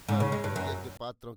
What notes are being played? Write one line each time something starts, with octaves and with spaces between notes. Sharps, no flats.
G#2
C#3
G#3
G2
F#2